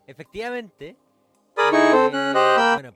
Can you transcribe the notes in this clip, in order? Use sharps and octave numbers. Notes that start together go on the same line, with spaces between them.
G#4 A#4 D5 B5 D#6
D#4 E4 G#4 C#6
C4 A4 C5
C#4 F#6
G4 C5 D#5 F#6
A#3 G5 B5 E6 G6